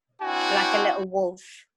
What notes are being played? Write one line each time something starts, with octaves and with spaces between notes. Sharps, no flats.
C4 D4 E4 F#4 G5 G#5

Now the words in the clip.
like a little wolf